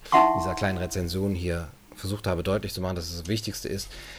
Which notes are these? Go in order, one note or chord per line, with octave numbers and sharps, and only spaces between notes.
D#4 E4 E5 F#5 C6 C#6